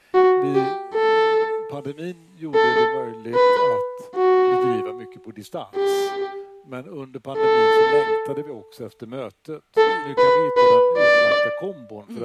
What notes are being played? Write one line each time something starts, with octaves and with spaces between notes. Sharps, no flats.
F#4
G4
A4
A4
B4
F#4
G4
A4
A4
B4
B4
D5